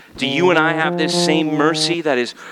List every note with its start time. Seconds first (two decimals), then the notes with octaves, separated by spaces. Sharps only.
0.21 C#3
0.52 D#3
0.83 F3
1.13 F3
1.44 D#3